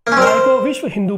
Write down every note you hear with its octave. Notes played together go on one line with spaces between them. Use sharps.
A#3
C#4
C4
A#4
C5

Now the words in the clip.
राय को विश्व हिंदू